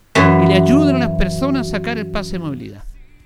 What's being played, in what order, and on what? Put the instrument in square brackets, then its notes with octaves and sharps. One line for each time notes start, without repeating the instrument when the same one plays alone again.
[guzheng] F#2 E3